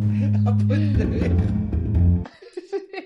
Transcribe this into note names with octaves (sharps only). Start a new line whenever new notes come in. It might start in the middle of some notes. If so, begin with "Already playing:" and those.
Already playing: G#2
E2
F2
F2
G#2
F2
E2
G#2
F2